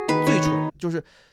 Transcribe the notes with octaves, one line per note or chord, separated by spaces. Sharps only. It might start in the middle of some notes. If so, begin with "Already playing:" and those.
Already playing: F#4 G#4
D#3 B4
D#3 C#5
D#4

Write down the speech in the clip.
最蠢，就是